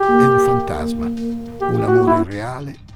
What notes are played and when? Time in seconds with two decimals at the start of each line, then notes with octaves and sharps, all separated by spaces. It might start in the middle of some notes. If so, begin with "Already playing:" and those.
Already playing: G4
0.09 A#3
1.61 G4
1.87 F#4
2.07 E4